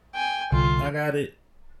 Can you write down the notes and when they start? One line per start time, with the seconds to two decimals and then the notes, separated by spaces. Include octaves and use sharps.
0.14 G5 G#5
0.52 C2 D3 F4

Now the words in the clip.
I got it.